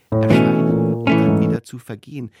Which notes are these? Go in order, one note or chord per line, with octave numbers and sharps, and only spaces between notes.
A2
B2 E3 A3 C#4
A#2
A2 E3 A3 C#4
G#2